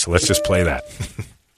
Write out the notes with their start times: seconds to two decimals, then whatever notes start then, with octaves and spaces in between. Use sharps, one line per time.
0.13 A#4
0.21 D#4
0.29 D5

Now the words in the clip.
So let's just play that.